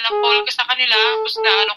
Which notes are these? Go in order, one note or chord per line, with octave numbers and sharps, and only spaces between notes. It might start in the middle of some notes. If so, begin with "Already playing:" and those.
G#4
A4
A4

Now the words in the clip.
na-fall ka sa kanila, tapos na ano